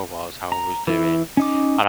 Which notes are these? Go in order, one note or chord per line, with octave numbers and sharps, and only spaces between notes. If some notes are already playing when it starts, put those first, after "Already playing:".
A#5
E3 E4
C#4 D#4 D6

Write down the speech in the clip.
I was, how I was doing. And